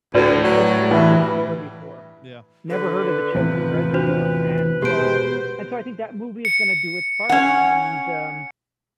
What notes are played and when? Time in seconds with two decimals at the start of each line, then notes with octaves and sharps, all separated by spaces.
0.15 D2 A2 F#4 B4 D5
0.44 F#3 D5
0.91 G2 E3
2.70 D3 B4
3.35 E2 A2 C3 F3
3.94 D4 F#4 C5
4.82 B2 G#3 G4 C5 D7
6.45 C#7
7.29 C#4 F#5